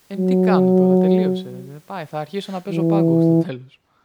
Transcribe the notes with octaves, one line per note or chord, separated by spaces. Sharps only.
F#3
E3